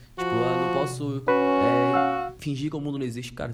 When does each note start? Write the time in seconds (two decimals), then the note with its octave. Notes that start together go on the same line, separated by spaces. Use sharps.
0.19 F3 F#4
1.28 C#4 F#4 B4
1.94 F5 F#5 E6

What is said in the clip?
Tipo, eu não posso é, fingir que o mundo não existe, cara.